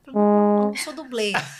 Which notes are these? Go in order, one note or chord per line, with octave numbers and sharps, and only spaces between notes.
G#3